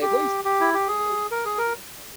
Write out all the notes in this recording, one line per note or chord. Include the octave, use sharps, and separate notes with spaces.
G4
G4
E4
G4
G#4
A#4
G#4
A#4